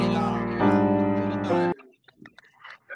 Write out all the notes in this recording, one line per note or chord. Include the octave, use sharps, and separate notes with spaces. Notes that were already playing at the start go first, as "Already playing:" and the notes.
Already playing: A#1 A#2 G3
G#2 G3 D4
F3 C4